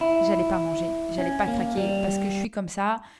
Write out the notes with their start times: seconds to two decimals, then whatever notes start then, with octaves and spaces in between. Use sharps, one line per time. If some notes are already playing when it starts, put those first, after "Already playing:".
0.01 E4
1.18 C#4
1.48 A#3
1.77 G3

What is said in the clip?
j'allais pas manger, j'allais pas craquer parce que je suis comme ça,